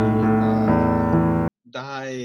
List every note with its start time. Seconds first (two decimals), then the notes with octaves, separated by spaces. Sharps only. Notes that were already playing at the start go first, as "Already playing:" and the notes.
Already playing: B1 A2 A3
0.22 A2
0.68 E2
1.13 E3